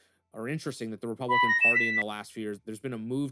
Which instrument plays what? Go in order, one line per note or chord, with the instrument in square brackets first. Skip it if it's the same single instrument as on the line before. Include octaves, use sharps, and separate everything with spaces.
[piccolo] B5
A#6
E7
B6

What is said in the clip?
or interesting that the Republican Party in the last few years, there's been a move